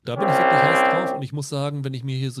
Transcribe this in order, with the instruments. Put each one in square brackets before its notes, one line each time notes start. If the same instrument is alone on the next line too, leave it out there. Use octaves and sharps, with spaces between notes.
[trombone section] C2 C4 C#4 G4